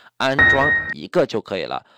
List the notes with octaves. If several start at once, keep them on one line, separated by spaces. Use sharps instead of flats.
A#6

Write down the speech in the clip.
安装一个就可以了。